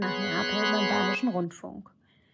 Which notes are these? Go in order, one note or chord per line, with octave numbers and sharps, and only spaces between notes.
B3 G#4 C#5 B5 C6 F#6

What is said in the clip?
nach Neapel beim Bayerischen Rundfunk.